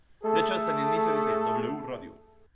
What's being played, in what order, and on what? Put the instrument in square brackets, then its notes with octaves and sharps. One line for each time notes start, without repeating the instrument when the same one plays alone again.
[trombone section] A3 G#4 A4